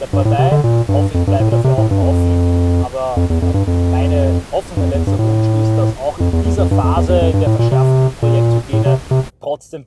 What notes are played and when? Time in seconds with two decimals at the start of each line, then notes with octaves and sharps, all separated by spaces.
0.13 G2
0.25 A2
0.39 C3
0.52 D3
0.64 A#2
0.89 G2
1.14 F2
1.27 G2
1.40 A2
1.52 A#2
1.64 C3
1.78 A2
1.91 G2
2.02 F2
3.16 F2
3.30 E2
3.42 F2
3.54 G2
3.67 F2
4.77 G2
4.81 F2
4.94 E2
5.07 G2
5.19 A2
6.20 F2
6.33 E2
6.45 E2
6.58 F2
6.71 G2
6.83 F2
6.96 E2
7.09 E2
7.21 F2
7.34 G2
7.46 A2
7.59 A#2
7.72 C3
8.22 A#2
8.73 A2
8.86 C3
9.11 C3